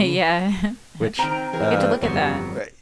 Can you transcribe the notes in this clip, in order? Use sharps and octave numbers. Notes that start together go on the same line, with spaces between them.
D#3 C4 G5 A#5
E3 G#4 A#4
G1 F2 F#3 G3 B3